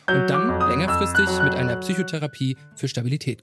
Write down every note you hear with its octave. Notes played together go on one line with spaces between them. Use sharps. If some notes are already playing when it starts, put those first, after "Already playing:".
F#3 G6
D6
F2
D#6
F2 E6
F#6
F#3
F#6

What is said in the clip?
und dann längerfristig mit einer Psychotherapie für Stabilität